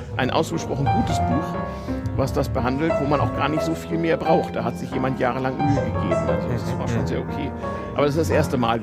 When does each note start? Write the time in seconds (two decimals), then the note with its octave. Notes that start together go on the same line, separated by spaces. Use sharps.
0.19 G#1
0.53 A#3
0.86 E1 G5
1.10 F5
1.20 F3
1.31 C#5
1.54 C2 C#5
1.88 C4
2.22 C2
2.56 A#3
2.89 C2 E5
3.11 C#5
3.23 C4
3.34 C#5
3.57 E2 E5
3.91 G#3
4.25 F2 G5
4.59 F2
4.92 C#2
5.27 A#3
5.59 E1 G5
5.77 C5
5.94 E1 C#5
6.11 E5
6.27 F1 C5
6.62 F3
6.95 E2
7.28 A#3
7.63 C2 C#5
7.97 C4
8.31 F1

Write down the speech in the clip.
Ein ausgesprochen gutes Buch, was das behandelt, wo man auch gar nicht so viel mehr braucht. Da hat sich jemand jahrelang Mühe gegeben. Also das war schon sehr okay. Aber das ist das erste Mal.